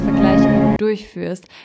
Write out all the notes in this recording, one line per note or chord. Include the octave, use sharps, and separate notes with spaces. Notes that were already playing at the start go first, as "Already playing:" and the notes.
Already playing: D2 C#3 F3 G#3 C#4
D#5